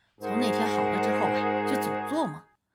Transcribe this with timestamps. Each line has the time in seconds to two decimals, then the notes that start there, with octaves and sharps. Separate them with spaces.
0.21 G#2 D#4 F#4 G#4 A#4 C5 F#5